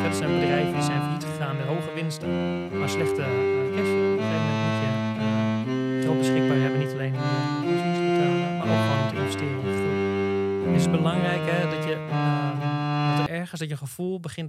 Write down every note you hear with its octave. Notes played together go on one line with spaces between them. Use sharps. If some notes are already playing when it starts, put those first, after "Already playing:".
Already playing: G2 G3
F2 F3
D3
D#3
F2 F3
G2 G3
G2 G3
G2 G3
A2 A3
A2 A3
C3 C4
D3 D4
F3 F4
A2 A3
G2 G3
G2 G3
F2 F3
D#3
D3
D3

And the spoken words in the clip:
Hè, er zijn ook bedrijven die zijn failliet gegaan met hoge winsten. Maar slechte eh, cashflow. Op een gegeven moment moet je eh, geld beschikbaar hebben. Niet alleen om je leveranciers te betalen. Maar ook gewoon om te investeren in groei. Dus het is belangrijk hè, dat, je, ehm, dat er ergens dat je een gevoel begint